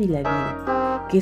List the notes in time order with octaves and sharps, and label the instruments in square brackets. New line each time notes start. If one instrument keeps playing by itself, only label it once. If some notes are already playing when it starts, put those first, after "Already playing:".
[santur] C#4 D#4 A#4 [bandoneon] E5
[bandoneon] C4 [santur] G4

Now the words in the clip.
y la vida que